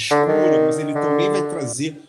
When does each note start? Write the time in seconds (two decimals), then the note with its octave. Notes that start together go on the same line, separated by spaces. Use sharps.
0.10 D3
0.27 D#3
0.95 D3